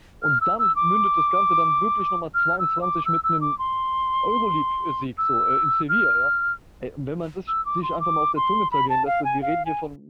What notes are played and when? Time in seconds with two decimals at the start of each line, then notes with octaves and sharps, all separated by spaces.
0.23 F6
0.41 E6
0.59 E6
0.76 D6
2.35 F6
2.59 E6
2.82 D6
3.05 E6
3.24 E6
3.41 D6
3.59 C6
5.18 E6
5.89 F6
7.48 E6
7.66 D6
7.83 C6
8.00 D6
8.36 C6
8.72 B5
8.90 A5
9.07 F5
9.24 G#5
9.42 F5
9.66 G#5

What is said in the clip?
Und dann mündet das Ganze dann wirklich nochmal 22 mit einem Euroleague-Sieg so äh, in Sevilla, ja. Wenn man das sich einfach mal auf der Zunge zergehen lässt, wir reden hier von